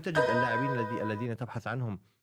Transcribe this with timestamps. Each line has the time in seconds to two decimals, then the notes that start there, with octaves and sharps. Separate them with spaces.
0.15 B4 D#5 G6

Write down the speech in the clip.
تجد اللاعبين الذين تبحث عنهم